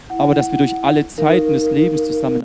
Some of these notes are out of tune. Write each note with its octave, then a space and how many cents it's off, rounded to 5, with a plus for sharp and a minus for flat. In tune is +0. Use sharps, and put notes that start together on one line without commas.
E4 +0 F#5 +5
D#4 +0 A#4 +0 F5 +0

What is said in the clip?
aber dass wir durch alle Zeiten des Lebens zusammen